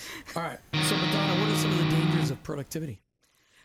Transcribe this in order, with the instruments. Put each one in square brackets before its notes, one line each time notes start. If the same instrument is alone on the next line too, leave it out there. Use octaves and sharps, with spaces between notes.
[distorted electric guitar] D#3 F#3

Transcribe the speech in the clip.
All right. So, but Donna, what are some of the dangers of productivity?